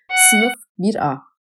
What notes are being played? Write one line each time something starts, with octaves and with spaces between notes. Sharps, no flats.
F#5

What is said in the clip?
Sınıf 1A.